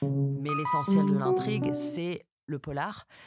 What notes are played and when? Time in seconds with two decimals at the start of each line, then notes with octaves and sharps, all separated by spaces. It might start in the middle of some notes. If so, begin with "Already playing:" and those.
0.02 C#3
0.49 D#6
0.65 B5
0.88 G3
1.25 F#4
1.39 C3
1.62 D4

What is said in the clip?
Mais l'essentiel de l'intrigue, c'est le polar.